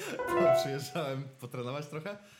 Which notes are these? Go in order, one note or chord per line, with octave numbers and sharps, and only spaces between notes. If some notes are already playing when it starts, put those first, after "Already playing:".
B4
F4
E5
F#5